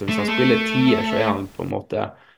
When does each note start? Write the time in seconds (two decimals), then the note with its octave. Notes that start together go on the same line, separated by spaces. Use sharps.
0.09 A3
0.18 G#3
0.29 A3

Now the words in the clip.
Så hvis han spiller tier, så er han på en måte